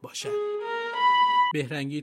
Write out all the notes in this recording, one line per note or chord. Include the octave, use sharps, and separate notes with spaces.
G#4
A#4
B5